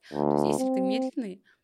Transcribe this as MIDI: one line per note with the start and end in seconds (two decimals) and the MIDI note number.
0.13 0.57 38
0.58 1.07 60